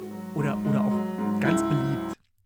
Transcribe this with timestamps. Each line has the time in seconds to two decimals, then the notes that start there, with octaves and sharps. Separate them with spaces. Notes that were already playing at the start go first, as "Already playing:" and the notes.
Already playing: G#2 F#4
0.11 F#3
0.38 G#2
0.65 G#3
0.91 F#3
1.18 G#2
1.45 C#2 E4
1.72 F#3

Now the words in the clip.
oder, oder auch ganz beliebt,